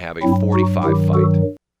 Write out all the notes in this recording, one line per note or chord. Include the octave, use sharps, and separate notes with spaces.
G2 F#3 C4 E4
D#4 F#4
G2 D#3 F#3 E4 G4
F#4 A4